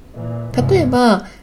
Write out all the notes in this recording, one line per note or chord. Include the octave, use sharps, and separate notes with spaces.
A#2 E3
F1 E2 G2 C3 E3 G#3